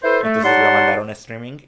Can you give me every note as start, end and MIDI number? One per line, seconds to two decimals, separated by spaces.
0.03 0.19 64
0.03 0.19 69
0.03 0.19 71
0.03 0.19 72
0.23 0.43 57
0.44 0.96 55
0.44 0.96 63
0.44 0.96 73
0.44 0.96 78
0.44 0.96 81
0.44 0.96 84